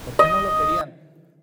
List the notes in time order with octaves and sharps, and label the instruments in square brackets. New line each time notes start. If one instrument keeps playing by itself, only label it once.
[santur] D#5